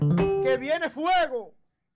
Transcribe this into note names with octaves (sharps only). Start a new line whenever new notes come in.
D3
F3
G4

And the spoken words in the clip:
Que viene fuego.